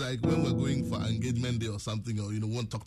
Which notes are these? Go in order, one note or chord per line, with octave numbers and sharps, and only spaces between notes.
F2 A#2 E3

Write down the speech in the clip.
like when we're going for engagement day or something, or you know, want to talk